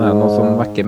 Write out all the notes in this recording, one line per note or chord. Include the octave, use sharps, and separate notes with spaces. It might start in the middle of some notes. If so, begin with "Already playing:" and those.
Already playing: G#2